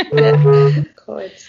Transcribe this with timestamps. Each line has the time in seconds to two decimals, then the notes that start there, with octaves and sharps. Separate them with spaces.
0.12 D3 A4
0.33 D3
0.44 G#4
0.55 D3